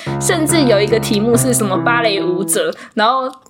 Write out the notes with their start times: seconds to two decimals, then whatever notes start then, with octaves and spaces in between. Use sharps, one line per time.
0.06 C#2
0.49 C#2
0.91 C#2
1.33 C3
1.75 E3
2.17 E3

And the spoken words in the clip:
甚至有一个题目是什么芭蕾舞者，然后